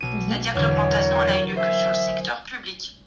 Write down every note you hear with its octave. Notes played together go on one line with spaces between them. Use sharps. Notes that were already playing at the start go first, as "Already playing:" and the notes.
B1 D#7
E2 D3 F#3 C#5
A#4
F#3
G#4 C5 E5